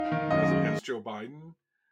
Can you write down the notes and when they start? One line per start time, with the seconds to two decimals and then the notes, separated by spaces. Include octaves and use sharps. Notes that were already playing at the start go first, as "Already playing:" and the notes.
Already playing: D#4 F5
0.12 D#3
0.31 F#2 D#5
0.50 G#3